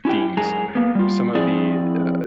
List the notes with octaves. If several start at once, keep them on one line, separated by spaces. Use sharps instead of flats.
C#4 E4 G4 G5
F#2 G#3 G#4 A#5
A#3 B3
G3 F4
F3 C4 E4 G#4 D5